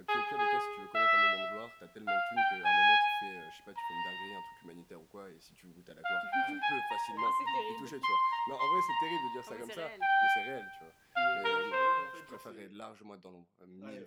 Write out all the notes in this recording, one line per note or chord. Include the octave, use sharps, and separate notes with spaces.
G#4
G#4
E5
F5
G5
G#5
A#5
F5
G5
G#5
A#5
C6
A#5
C6
A#5
C6
A#5
G5
F5
A#4
C5